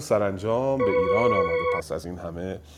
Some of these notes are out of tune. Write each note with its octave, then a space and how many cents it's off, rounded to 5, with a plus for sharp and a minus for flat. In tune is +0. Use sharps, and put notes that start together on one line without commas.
B4 +0 C#6 +0